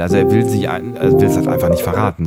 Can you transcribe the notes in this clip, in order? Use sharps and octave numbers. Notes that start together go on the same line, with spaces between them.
C3 F3 G4
B2
C3 D#3 G4
F4
D#4
B2 C5
C5
D5
B4
C3 B4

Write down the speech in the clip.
Also er will sie, er will es halt einfach nicht verraten.